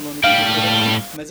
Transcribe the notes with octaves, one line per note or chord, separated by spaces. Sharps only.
A2 G3 F5 G5